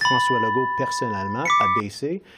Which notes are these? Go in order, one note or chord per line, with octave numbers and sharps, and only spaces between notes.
B5 A6
D6 B6 C#7